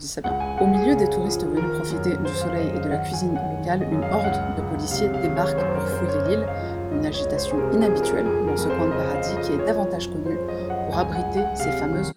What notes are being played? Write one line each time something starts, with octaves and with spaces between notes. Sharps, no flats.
C#2 F#5
G#5
C#2 F#5
G#4
C#3
F3
D#3 A#4
F#2
D#3 C5
F5
F#2 D#5
F5
D#3 F#5
G#5
F#2
F#5
D#3
D#5
F#2
F5
F5
C#2 F#5
C#2
C3 F5
F5
D#3
C#5
F#2 C5
A#4
F#2 C5
C#5
C#3 D#5
F5
F3
F5
C#2 D#5
C#5
C#2
C5
G#4
C3 A#4
G#4
F3
A#4
F2 G#4
A#4
F2
C5
C#3 D#5
F5
F3
D#5
F3 C#5
F#2
F3 C5
D#5
F#2
F#5
C#2 G#5
F#5
C#2
F#5
C3 F5
D#3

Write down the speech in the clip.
dis ça bien. Au milieu des touristes venus profiter du soleil et de la cuisine locale, une horde de policiers débarque pour fouiller l'île, une agitation inhabituelle dans ce coin de paradis qui est davantage connu pour abriter ces fameuses